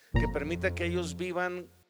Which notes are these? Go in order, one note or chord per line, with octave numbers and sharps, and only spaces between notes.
G1 F2 A#2 A#5